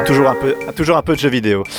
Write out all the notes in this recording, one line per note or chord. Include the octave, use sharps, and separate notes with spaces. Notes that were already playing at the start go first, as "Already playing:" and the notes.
Already playing: C#4 G4 A#4 C#5
D#6